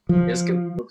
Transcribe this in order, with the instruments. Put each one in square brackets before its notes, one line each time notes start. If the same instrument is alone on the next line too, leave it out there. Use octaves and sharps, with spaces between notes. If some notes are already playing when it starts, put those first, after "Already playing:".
[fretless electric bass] F3